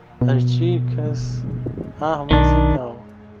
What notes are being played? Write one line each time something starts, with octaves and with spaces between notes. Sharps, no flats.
B2
B1 D#3 D4